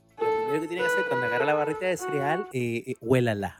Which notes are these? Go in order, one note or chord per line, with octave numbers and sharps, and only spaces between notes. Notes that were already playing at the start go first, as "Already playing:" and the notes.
A4
B4
B4
A4
F#4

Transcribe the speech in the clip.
Lo primero que tiene que hacer cuando agarra la barrita de cereal, eh, eh, huélala,